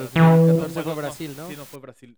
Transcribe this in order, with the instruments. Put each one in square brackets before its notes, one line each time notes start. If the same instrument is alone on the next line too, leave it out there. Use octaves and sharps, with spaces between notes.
[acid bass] E3